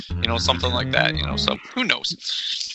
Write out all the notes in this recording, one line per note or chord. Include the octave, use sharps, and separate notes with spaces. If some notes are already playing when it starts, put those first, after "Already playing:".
F2
F2
F2
F2
C3
D#3
D2
G#3